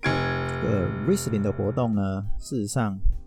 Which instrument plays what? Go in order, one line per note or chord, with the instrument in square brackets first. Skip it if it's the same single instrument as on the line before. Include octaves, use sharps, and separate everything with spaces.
[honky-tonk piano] F1 G#6 D7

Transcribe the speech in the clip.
这个 r i s l i n g 的活动呢，事实上